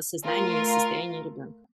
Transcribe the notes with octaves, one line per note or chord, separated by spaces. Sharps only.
A3 F4 A#4